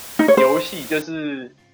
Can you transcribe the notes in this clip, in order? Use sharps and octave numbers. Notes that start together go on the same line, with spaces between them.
D#4
C#5
C5